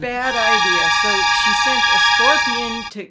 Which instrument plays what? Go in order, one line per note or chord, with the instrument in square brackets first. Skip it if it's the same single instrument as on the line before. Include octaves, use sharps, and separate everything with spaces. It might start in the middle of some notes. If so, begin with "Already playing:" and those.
[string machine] G#5 A#5 D6 G#6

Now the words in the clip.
bad idea. So she sent a scorpion to,